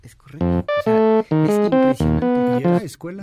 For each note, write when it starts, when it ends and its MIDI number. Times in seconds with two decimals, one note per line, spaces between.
0.41 0.60 41
0.69 0.80 74
0.86 1.20 57
1.31 1.47 51
1.48 1.67 56
1.72 1.92 60
2.00 2.19 39
2.22 2.58 59
2.64 2.78 53